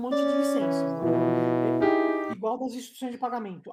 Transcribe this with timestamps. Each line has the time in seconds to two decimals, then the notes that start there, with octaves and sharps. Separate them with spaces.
0.11 C#4 D5
0.60 E3
1.02 B2 F3 E4
1.80 D#4 G4 G#4 G5